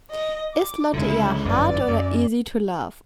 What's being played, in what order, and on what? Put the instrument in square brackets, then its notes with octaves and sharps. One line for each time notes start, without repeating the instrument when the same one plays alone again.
[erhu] D#5
D6
[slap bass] C#2 D3 [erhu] E4
[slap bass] G1 F#2 E3 [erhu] D5
[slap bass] F#2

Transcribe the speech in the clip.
Ist Lotte eher hard oder easy to love?